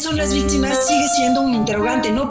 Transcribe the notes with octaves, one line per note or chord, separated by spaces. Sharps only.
G3
C4
F5
F5
D3
D#4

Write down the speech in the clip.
son las víctimas sigue siendo un interrogante. No